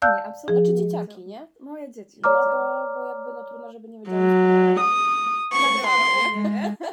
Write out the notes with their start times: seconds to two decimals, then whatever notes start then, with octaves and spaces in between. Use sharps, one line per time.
0.02 D5 F5 A5 E6 F#6 G6
0.48 F3 G#4
2.24 C#5 D5 A#5 D6 F6
4.11 F#3
4.80 D#6
5.54 C#6
5.88 C6
6.34 G#3